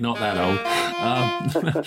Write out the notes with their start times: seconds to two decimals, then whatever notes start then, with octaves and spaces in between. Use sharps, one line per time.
0.15 G#3
0.35 G#3
0.40 A#3
0.65 F4
0.91 F4
1.16 F4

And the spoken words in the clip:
Not that old. Um,